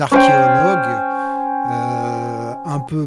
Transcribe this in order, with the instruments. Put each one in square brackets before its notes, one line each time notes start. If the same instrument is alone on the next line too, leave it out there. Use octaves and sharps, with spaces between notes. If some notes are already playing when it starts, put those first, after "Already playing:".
[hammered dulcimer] C#4 C5 G5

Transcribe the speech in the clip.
archéologue un peu